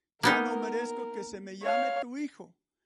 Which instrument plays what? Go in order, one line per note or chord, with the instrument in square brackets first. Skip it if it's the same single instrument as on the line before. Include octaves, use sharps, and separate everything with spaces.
[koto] A#3 B3 D#4 [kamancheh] A#4
[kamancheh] C#5 F5